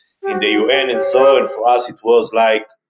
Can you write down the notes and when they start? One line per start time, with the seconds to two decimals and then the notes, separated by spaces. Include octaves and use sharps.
0.23 G4
0.31 F#4 C5
0.51 F#4
0.71 G4
0.92 G4 C#5
1.03 C5
1.13 G4 C#5
1.23 G#4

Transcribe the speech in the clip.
in the UN and so. And for us, it was like